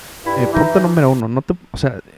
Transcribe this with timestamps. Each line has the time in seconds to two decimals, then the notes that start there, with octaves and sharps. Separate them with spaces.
0.25 G2 E4
0.52 E3 D#4